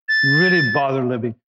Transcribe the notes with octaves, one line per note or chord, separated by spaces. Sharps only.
A6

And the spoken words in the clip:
really bother Libby.